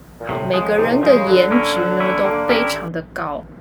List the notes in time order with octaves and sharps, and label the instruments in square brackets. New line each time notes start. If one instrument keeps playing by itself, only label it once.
[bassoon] A#2
[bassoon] A2 [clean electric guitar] C3
[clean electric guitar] F3 G#3
[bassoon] G#2 [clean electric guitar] C3
[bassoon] A2
[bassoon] A#2 [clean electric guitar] F3 G#3
[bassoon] C#3
[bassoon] D3 [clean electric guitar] F#3
[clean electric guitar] A#3 C#4 E4
F#3
A#3 C#4 E4
[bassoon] D3 [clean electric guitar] A#3
[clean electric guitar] C#4 E4 G4 A#4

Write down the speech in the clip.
好，每个人的颜值呢都非常的高，